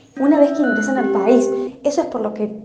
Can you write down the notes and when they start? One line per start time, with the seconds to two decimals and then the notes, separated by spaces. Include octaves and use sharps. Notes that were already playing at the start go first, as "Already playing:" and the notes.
0.17 C#4
0.34 E5
0.64 F#6
0.98 G4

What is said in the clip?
una vez que ingresan al país. Eso es por lo que